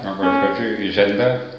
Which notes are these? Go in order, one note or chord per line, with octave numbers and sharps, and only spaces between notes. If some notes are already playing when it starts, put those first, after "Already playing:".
C#4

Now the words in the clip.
No, però és que si Hisenda